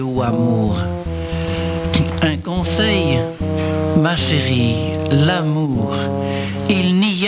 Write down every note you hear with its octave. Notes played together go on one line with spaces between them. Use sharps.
G#2
A2 E3
F2 F3
E2 E3
E2
F#2
F2
F2
E2
F2 E3
F#2 D#3
F#2 C3
D#3
G2 C#3
C#3